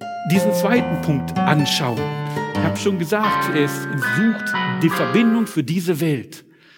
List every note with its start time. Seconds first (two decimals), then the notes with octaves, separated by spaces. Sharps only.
0.01 F5
0.35 F3
0.76 E2
1.36 F#3
1.59 A5
1.97 D3
2.36 A#4
2.55 G2
3.23 C#3 F3 G3 A4 C6
4.02 G#3 B3 B4
4.53 C#2 F#3 B5
4.91 G4 G#4 C5 F5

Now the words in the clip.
diesen zweiten Punkt anschauen. Ich habe schon gesagt, er sucht die Verbindung für diese Welt.